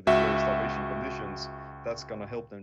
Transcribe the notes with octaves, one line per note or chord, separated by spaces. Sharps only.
C#2 F#4 E5